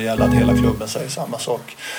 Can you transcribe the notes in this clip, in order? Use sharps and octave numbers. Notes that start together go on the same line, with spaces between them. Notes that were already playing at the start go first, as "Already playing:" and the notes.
D2 B2 G#3 B3 G#5 C#6